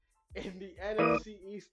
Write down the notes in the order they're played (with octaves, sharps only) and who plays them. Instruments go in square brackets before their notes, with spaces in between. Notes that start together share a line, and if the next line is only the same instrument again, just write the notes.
[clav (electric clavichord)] E3 A#3 [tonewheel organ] D5 D#6